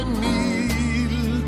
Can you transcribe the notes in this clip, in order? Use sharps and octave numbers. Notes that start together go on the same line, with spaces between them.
F#2 F#3